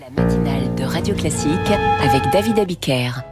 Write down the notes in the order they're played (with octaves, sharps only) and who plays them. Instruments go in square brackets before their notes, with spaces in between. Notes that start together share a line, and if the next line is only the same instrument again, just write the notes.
[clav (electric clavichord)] A#1
[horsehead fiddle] A4 G#5